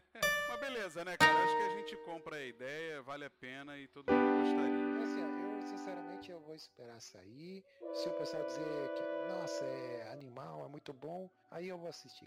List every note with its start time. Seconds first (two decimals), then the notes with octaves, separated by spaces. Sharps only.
0.23 D5
1.20 D#4 A#4 A#5
4.08 B3 D4 G4 B4
7.83 E4 B4 C5 D5